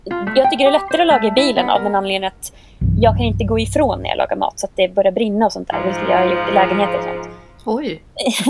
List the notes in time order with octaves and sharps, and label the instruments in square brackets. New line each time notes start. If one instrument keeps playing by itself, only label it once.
[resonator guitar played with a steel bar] F4
A3
G5
G4
C5
A3
E4
B3
A#4
[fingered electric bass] B1 G2 E3
[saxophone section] G#2 F3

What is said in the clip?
jag tycker det är lättare att laga i bilen av den anledningen att jag kan inte gå ifrån när jag lagar mat så att det börjar brinna och sånt där, vilket jag har gjort i lägenheter och sånt. Oj!